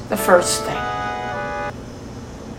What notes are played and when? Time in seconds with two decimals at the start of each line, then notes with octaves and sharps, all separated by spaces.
0.16 E4 A4 D5
0.74 G#4 B4 D#5 F#5
1.31 G#4 B4 D5